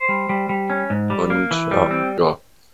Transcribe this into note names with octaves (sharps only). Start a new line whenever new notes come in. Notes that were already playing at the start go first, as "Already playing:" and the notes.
Already playing: C5
G3
G3
G3
C#4
G#2
G3
A#3
E3
G3
C4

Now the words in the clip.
Und Ja. ja,